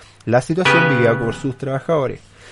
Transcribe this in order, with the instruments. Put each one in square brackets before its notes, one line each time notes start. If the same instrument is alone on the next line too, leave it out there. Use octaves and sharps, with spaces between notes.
[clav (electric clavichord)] C#3 B3 G4 B4 G#5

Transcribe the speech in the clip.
La situación vivía por sus trabajadores.